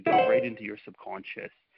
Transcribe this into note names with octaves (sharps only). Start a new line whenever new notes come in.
E4
F#5
C5